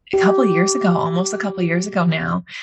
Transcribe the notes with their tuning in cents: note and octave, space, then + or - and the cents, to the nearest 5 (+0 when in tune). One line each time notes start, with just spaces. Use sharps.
G4 -20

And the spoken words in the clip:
a couple years ago, almost a couple years ago now,